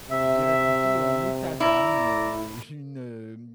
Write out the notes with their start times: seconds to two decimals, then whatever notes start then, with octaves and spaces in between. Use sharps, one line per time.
0.10 C3 E5
1.60 E4 D5 A#5 D6